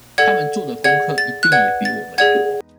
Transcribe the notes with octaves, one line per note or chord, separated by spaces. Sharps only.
A4 D5 F#5 G#6
G#4 D5 F#5 G#6
A6
F#6
B4 D5 F#5 G#6
A6
G#4 D5 F#5 G#6